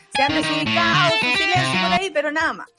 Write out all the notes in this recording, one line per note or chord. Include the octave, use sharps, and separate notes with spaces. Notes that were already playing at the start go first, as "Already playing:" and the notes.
G#5
D#3
D#3
A2
D3
A4
B3
G4
C3
F#3